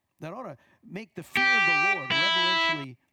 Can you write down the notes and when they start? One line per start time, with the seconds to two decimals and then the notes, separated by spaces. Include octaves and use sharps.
1.37 G4
2.12 E4